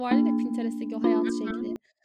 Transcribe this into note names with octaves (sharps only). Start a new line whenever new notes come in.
A#3 D4
D4 F4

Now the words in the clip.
vardı ya Pinterest'teki o hayat şekli.